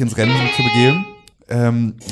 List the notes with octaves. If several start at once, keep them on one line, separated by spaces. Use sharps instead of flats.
E4
A#4
C#4
F#4
G#4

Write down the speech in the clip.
ins Rennen zu begeben ähm,